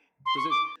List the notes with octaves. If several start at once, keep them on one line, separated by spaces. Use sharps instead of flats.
C6
C#6
D6